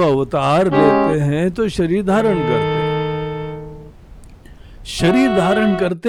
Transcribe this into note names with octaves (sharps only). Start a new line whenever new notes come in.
G#3 C#4 G4
D#3 A4
F#4 E5